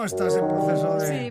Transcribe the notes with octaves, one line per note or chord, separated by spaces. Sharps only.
F#2
F#3
D#3
G3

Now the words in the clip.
o estás en proceso de...? Sí,